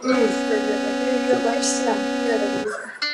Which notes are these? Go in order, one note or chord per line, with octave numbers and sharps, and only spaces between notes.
B3 C#4